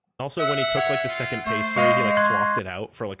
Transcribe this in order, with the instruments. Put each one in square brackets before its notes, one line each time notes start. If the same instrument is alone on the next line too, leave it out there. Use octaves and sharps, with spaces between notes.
[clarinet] E5 [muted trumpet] F#5
[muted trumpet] C#5 [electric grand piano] F#5
[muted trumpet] F4
[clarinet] A3 [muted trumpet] C5
[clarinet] G#3 [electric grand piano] D#5 F5 C#6
[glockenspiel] C6 F#6 G#6